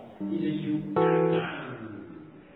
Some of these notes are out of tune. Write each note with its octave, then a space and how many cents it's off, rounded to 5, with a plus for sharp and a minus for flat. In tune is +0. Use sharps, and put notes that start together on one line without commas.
G3 +0 D#4 -40
E3 +10 F#4 +0 A4 +0